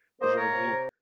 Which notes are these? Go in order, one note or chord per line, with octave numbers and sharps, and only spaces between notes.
A#3 C5 D#5
A#3 A#4 C#5
C3
C3